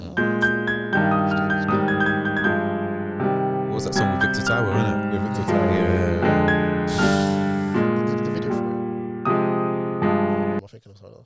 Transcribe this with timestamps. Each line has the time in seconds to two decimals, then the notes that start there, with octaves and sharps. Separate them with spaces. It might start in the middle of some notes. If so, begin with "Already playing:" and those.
0.17 A#2 G#3 G6
0.42 G6
0.67 G#6
0.93 G2 D#3 G3 G6
1.11 D#6
1.31 F6
1.50 G6
1.68 G#2 D#3 G3 D#6
1.88 G#6
2.00 G6
2.06 G#6
2.25 G6
2.37 G#6
2.44 G2 F3 G#3 G6
3.20 C3 D#3 G3
3.95 C3 G3 G#6
4.21 G6
4.47 F6
4.72 G#2 G3
5.48 G2 F3 G#3
6.23 F2 D3 G#3
6.48 G#6
6.98 G2 D3 G3 F6
7.74 A#2 G#3
8.50 A#2 G3
9.25 C3 F3 G#3 D#6
10.02 G2 F3 G#3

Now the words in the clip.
Mm. Just James is cold, man. What was that song with Victor Taiwo, it? Yeah, Victor Yeah. Tyler. Yeah. yeah, yeah. Did they did the video for it? Well, am I thinking of something else?